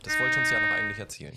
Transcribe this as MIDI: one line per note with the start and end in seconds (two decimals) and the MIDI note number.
0.09 1.02 63